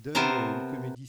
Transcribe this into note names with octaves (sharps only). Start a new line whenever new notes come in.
C3 B3 A#4 C5 A5 A#5